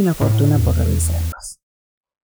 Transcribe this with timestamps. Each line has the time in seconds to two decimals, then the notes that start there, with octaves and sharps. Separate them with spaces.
0.21 A2
0.55 E2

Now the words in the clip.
una fortuna por revisarlos.